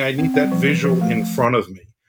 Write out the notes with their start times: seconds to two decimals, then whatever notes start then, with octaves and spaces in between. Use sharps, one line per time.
0.18 C4
0.34 C4
0.44 G3
0.52 F3
0.68 E3
0.84 F3
1.01 A3